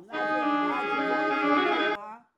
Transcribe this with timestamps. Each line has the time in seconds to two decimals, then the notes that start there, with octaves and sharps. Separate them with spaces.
0.13 D#4 G#4
0.42 D4
0.71 C#4
0.99 D#4
1.31 C#4
1.42 D4
1.57 F#4
1.65 F4
1.72 E4
1.79 D#4